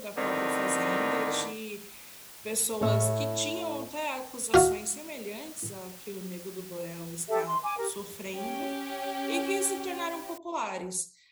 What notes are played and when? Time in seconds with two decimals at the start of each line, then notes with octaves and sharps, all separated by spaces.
0.17 E2 A2 D3 D#3 C4
2.81 A2 C#5 E5
4.54 F#4 F5
7.28 G4 A4 E5
7.46 C6
7.64 G#5 D6
7.78 G4 A#4
8.35 C#4 G4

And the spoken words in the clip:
da própria Fazenda de pessoas que tinham até acusações semelhantes ao que o Nego do Borel está sofrendo e que se tornaram populares.